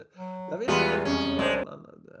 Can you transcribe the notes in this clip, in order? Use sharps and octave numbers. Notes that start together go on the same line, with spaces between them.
F#3
E2 E3 G3 G#3 B3 F4
F2 C#4
C2 G#3 D4 C5